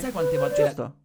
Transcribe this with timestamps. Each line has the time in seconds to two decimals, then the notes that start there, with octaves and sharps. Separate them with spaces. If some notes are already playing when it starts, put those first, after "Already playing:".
0.17 B4
0.34 C5
0.50 D5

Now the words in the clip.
Sai quante volte... la-.